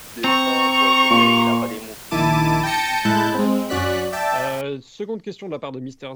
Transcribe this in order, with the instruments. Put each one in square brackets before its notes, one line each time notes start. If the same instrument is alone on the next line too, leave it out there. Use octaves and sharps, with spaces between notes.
[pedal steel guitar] C4 [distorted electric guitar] A#5 [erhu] C#6
[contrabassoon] A#2
[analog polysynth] A#1 D#3 E4 A5 D6 D#7
G5 A5 G6 A#6 C#7 D#7
A2 G#3 E4 A5 F#6 G6
G#3 C4
F#2 C#4 F#4 D5 F#6 B6
D5 E5 G5 A5